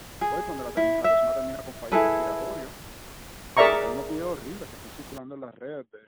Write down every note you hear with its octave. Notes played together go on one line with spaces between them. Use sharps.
G#4
E4
E5
E4 G#4 A4 B4
G#4 A#4 D5 E5 A#5 C#6